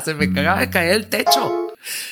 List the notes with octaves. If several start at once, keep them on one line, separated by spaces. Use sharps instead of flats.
F#2
F4 G#4 A4 E5 C#6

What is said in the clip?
se me cagaba de caer el techo.